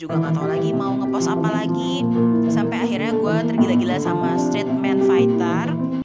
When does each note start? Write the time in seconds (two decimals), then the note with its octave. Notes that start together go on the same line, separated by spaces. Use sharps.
0.09 E3
0.25 E3
0.41 G4
0.57 E3
0.73 C3
0.88 C3
1.05 G4
1.20 F3
1.36 E3
1.52 C4
1.68 F3
1.84 F3
1.99 A#2
2.15 A#2
2.31 E4
2.47 E3
2.63 A#3
2.79 A#3
2.94 D3
3.10 A3
3.26 E3
3.42 A#3
3.58 A2
3.73 A2
3.89 D3
4.05 F3
4.21 C3
4.37 D4
4.53 C3
4.69 C3
4.84 G3
5.01 G4
5.16 A#2
5.32 E4
5.48 E3
5.63 E3
5.79 C4